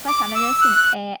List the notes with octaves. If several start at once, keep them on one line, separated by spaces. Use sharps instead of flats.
D6
E6
F#6